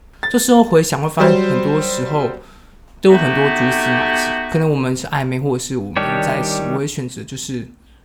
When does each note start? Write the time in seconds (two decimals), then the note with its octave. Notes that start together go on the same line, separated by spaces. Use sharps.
0.23 A6
1.19 F#3 G3 C5
3.10 A3 B3 D#4 F#4 G4
5.96 D#3 G3 D4 G4 C#5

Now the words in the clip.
就事后回想，会发现很多时候都有很多蛛丝马迹。可能我们是暧昧，或者是我们在一起，我会选择就是